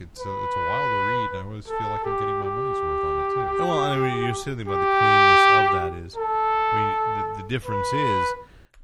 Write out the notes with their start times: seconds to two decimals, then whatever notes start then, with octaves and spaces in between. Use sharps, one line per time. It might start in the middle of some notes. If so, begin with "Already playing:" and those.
0.18 B4
1.68 A4
2.05 G4
2.43 G4
4.67 G4
6.16 A4
7.65 B4